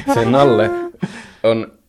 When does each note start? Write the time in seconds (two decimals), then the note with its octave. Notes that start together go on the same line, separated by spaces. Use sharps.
0.07 C#4
0.15 A#3
0.23 G4
0.32 C#4
0.40 F4